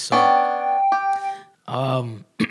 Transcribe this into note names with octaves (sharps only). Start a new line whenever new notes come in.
B3 C#4 D4 G5
G4